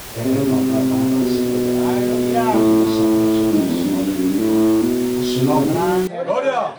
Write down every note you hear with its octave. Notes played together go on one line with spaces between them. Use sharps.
C3
C#3
C3
B2
A2
A2
G#2
F#2
E2
F2
G2
F#2
G2
F#2
G2
A2
B2
C3
C#3
D#3
F3
F#3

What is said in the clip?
eh, eh, no, no, hermano, el Señor le ama Aleluya. también, como nos ama a nosotros. Aleluya. A su nombre. Gloria.